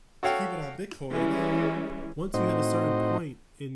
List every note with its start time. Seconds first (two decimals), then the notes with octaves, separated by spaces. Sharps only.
0.23 F#4 A4 C#5 F5 G5
1.12 E3 G3 G#3 C#4
2.34 A2 C4 D#4 F#4 C5 D#5